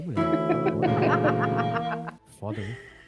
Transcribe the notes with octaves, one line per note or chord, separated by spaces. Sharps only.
D2 E3 C#4 E4
D#1 C#3 G#3 A#3